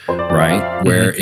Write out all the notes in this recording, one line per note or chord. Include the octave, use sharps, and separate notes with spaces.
F2 C5
D5
F2 D5
E5
F2 F5